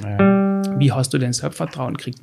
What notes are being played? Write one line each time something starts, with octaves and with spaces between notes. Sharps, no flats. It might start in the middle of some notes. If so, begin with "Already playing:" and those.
G3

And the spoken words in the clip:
Ja. Wie hast du denn Selbstvertrauen gekriegt?